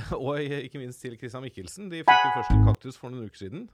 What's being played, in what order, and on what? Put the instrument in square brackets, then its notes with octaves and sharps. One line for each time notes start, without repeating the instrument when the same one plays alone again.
[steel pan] F#5 G#5 B5
[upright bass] G#1